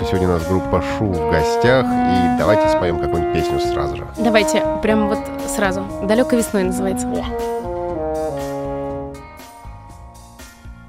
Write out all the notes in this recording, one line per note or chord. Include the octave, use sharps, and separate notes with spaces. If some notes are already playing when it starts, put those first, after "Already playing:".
Already playing: A#3
C#4
A#3
B3
D#4
F4
D#4
C#4
C#4
D#4
B3
A#3
F3
D#3
C#3